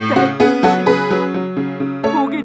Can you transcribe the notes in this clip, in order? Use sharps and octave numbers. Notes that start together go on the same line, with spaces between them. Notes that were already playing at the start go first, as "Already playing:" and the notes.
Already playing: A2
C#3 F#4
B3 G#4
F#3 F#4 A4
C#3 G#4 B4
F#3
F#3
C#3
C#3
A3 A4 C#5